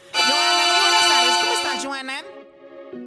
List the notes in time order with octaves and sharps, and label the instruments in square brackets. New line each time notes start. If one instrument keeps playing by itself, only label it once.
[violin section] F4 A5 E6 F#6 D7